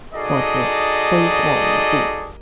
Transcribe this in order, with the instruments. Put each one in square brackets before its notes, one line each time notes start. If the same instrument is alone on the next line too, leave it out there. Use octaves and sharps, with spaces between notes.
[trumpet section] D#4 F#4 G#4 A4 D5 D#5